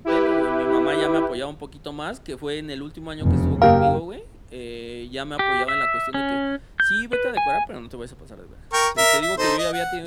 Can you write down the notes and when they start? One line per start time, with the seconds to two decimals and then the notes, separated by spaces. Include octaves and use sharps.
0.05 E4 G4 B4
3.19 F1 E2 C#3
3.62 F#1 A#3 G4 A#4 F5
5.39 G4
5.68 E5
6.14 C#4
6.80 G6
7.13 B4
7.37 G#5
8.73 A#4 G5 C#6
8.97 A#4 E5
9.22 E5
9.38 D#4 A4 C5
9.58 D#5
9.73 F#5